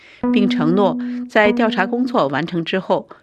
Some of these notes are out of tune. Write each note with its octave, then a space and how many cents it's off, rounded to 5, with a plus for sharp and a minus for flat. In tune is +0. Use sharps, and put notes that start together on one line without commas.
B3 -10
B3 -45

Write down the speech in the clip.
并承诺在调查工作完成之后。